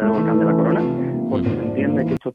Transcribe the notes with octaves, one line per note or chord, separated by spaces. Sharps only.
A3
E3
E3
C#4
F3
C3
C3
A#3
F3
G#2
D4
A#3
E3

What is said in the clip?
del volcán de la Corona, porque se entiende que estos